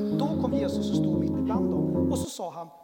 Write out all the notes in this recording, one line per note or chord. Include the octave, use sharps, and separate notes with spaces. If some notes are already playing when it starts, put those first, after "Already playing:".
Already playing: G#3 C#4
D#3
F2
C#4
G#3
D#3
F2
C4
F#3
D#3
F2